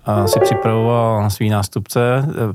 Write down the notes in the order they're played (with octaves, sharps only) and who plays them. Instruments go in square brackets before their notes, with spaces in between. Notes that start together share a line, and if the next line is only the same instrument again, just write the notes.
[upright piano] F4
A4
C#5
G4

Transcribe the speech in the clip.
si připravoval svý nástupce,